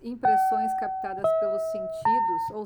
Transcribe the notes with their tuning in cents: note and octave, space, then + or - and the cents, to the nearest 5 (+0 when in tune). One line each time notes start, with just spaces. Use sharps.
F#5 +45
E5 -35
A#5 -45